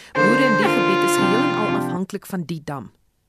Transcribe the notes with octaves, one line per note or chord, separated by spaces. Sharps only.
D3 A#3 D4 C5
D3 A#3 D4 F4
C3 F3 D4 G4
C3 F3 D4 G4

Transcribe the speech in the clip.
boere in die gebied is geheel en al afhanklik van die dam.